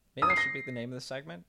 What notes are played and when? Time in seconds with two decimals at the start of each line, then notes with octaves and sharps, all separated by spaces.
0.22 D#6
0.30 C7
0.37 A#6